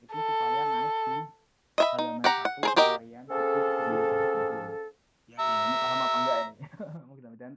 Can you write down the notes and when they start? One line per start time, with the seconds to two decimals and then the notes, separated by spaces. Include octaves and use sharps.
0.14 A4
1.78 D#5 E5 B5
1.99 D#4
2.24 G4 F#5 A#5
2.45 F#5
2.63 G#4 A#4 C5
2.76 F#4 G4 A#4 D#5
3.30 A#3 C4 C#4 G#4 A4
5.39 E5 A#5